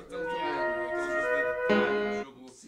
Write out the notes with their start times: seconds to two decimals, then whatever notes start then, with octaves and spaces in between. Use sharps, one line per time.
0.09 B4
0.24 A#5
0.41 F4
0.57 D#5
0.73 F4
0.89 F4
1.05 D#5
1.21 B4
1.37 B4
1.53 B4
1.69 G#3 F4
1.86 F5
2.02 F5